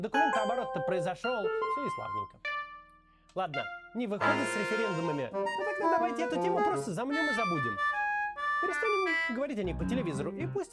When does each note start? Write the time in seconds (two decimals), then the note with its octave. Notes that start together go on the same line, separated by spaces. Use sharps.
0.14 A4 G#5 F#6
0.33 C5 G5 G6
1.24 F6
1.43 A4
1.62 C6
2.45 D5
3.54 F5
4.21 A2 G#3 E4 F4 A#4 C5 F5
5.33 G3
5.46 A#5
5.60 D5
5.83 E4
5.99 A#3
6.20 B4
6.34 F3
6.57 G#4
6.72 C#3
7.12 A4
7.37 D6
7.56 D5
7.78 D5
7.93 G#5
8.38 D5
8.69 D4
8.85 D6
9.06 E4
9.64 B1
9.81 F#2
9.96 D#2
10.14 G3
10.40 C3